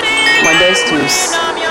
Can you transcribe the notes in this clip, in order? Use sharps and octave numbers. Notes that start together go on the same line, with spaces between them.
G7
A#6
E7
D7
F#7